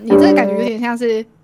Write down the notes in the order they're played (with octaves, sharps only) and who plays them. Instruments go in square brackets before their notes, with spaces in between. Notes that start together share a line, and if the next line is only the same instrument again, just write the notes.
[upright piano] G3 [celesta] D4 G4 C#5